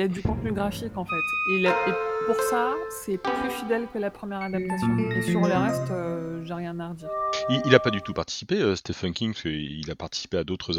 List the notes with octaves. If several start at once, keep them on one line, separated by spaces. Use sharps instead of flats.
G2 A#3
A1
D#6
A4 A#4 C5 F5
C5
B3 C#4 G4
C#7
F#3
A5
A#2
A3
A#6
F3
C5
C3
D#5
G4 D#5 D6